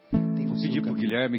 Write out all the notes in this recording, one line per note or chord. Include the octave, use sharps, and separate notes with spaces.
E3 A3 C#4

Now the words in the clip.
tem Vou pedir para o Guilherme.